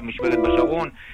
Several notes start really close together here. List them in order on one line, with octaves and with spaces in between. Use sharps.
B4 F4 E4 D5